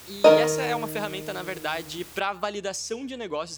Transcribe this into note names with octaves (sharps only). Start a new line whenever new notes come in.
D#3 C4 A#4 D#5